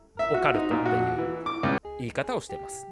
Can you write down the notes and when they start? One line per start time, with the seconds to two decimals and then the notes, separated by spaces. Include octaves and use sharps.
0.19 E5
0.34 F#4
0.54 D#4
0.71 A#2
0.86 F#4
1.18 E3
1.46 D6
1.63 C#2